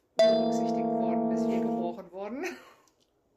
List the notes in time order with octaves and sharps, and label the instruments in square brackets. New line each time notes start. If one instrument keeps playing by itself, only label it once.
[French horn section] E3 A3 A#3 [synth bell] E5